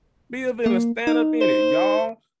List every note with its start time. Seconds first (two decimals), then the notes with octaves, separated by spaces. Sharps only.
0.66 A#3
1.07 D#4
1.41 C5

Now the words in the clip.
Be a villain, stand up in it. Y'all,